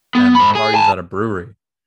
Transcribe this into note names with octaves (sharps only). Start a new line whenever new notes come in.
B3
G#2 B5
G#4
G#5 A5